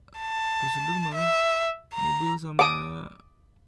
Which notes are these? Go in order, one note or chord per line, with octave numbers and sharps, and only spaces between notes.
A5
E5
A#5
F#5 A5 D6 D#6